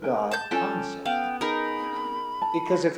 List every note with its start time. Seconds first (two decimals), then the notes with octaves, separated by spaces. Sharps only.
0.02 A#4 B4 G5
0.31 A5 G6
0.51 C#4 F4 A4 G5 G#5
1.06 B3 F5 G5
1.41 D#4 G#4 A#4 B5
2.42 A5